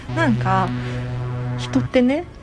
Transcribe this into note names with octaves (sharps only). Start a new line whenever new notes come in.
B2